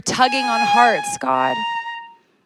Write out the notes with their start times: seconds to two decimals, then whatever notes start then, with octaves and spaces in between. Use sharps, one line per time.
0.22 G#5
1.36 A#5